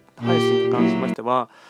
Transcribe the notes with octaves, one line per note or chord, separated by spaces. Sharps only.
A#2 G4
F#3 A#3 E4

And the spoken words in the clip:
配信に関しましては、